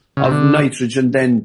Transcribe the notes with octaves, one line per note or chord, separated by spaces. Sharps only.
C#3
C3
D3